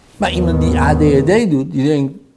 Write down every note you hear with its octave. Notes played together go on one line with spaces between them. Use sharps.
D#2 G#2 D#3 B3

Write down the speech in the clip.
Maar iemand die ADHD doet, die denkt,